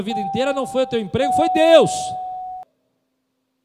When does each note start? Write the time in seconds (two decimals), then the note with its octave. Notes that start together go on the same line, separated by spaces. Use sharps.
0.10 G5
1.22 F#5